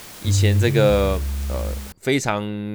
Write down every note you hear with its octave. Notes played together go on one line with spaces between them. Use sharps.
G2
C#3
C#2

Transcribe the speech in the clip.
以前这个呃非常